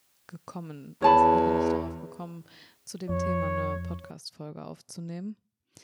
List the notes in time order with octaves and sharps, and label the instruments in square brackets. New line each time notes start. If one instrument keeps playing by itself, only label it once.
[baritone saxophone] E2 [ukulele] C#5 A5 B5
[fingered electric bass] F2 [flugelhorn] C#5